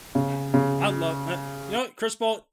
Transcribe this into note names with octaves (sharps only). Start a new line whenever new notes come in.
C#3
C#3